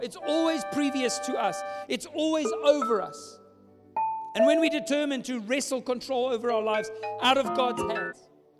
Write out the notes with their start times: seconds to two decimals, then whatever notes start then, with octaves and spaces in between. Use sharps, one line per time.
0.22 D5 G5
2.45 A4
2.82 E6
3.96 A5
4.39 E5
6.49 A4 E5
6.74 G6 C#7 D7
7.03 D#5 G#5
7.45 A3 F4 A#5 D#6
7.77 F3 G4 G#4 A#5 D6
7.95 E6 F#6 G#6 A6 E7